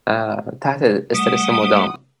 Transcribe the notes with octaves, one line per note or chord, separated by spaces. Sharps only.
G3 A3 F#5 D#6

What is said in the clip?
تحت استرس مدام